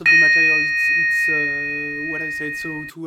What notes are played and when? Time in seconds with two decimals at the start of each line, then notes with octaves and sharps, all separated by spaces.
0.06 A#6 D#7